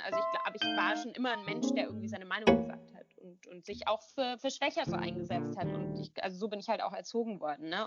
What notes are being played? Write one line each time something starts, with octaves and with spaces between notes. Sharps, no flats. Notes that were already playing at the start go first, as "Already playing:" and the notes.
E5 C6
A3 D#4 F5 G6 D#7
A#5 D#6
D#3 E3 D#4 G4
A#3 C4 D4 G#4 C5 C#5
G#2 A3
A1 A#3 F#4 B4 C#5 G#5
D2 A2 F3
A#2 D3
D#1 D2 D#3 G3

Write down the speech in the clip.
Also ich glaube, ich war schon immer ein Mensch, der irgendwie seine Meinung gesagt hat und, und sich auch für, für Schwächere eingesetzt hat. Und ich, also so bin ich halt auch erzogen worden, ne?